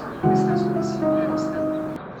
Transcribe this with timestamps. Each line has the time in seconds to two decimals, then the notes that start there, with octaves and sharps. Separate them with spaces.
0.23 C#3 E3 G#3 F#4 F#5
0.50 F4 F5
0.76 E4 E5
1.02 D#4 D#5
1.28 D#4 D#5
1.55 D#4 D#5